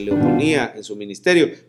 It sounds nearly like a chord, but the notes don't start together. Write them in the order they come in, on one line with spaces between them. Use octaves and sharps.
D4 D#3 B2 F4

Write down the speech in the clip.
le oponía en su ministerio.